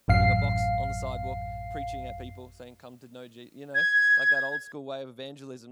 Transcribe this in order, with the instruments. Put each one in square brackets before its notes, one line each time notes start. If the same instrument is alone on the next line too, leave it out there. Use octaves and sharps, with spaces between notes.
[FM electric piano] A1 F#2 F5 C7
[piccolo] G#6